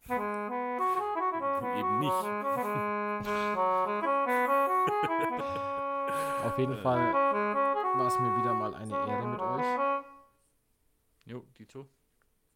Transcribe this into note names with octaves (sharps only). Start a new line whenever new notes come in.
B3
G#3
B3
F#4
F#4
G#4
E4
F#4
E4
C#4
B3
F#4
F#3
G#3
C#4
B3
G#3
G#3
F#3
G#3
E4
C#4
B3
C#4
F#4
G#4
E4
B3
C#4
E4
C#4
G#3
C#4
G#4
F#4
C#4
B3
G#3
F#3
B3
C#4